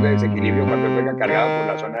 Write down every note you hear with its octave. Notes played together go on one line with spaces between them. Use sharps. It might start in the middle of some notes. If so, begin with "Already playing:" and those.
Already playing: G#2
G2
C3
D#3